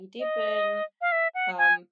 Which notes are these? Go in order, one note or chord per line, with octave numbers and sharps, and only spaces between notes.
D#5
F5
E5
F#5
G#5